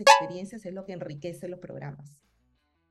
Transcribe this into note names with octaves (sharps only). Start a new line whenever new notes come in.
C#5 G#5 A5 B5